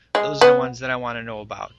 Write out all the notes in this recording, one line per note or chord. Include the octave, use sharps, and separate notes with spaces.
G#3
B3